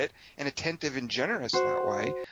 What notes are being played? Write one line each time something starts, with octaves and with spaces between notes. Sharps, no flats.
F#4 C5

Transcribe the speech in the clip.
it and attentive and generous that way,